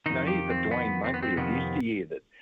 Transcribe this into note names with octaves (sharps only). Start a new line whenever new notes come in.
F2 D#3 D#4
G4
C4
B3
C4
B3
C4
F2 C3 D#3 B3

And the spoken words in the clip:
You know, he's the Dwayne Monkley of yesteryear that